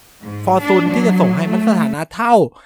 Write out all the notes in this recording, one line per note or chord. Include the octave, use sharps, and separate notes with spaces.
G#2
D4
F#3
A3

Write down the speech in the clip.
ฟอร์ซูนที่จะส่งให้มันสถานะเท่า